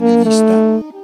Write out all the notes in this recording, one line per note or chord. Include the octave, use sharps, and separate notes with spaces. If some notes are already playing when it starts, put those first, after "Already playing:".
Already playing: A#3
A3